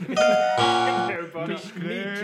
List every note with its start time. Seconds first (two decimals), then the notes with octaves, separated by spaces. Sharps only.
0.17 D#5 F5 F#5
0.58 A#2 A#3 C#4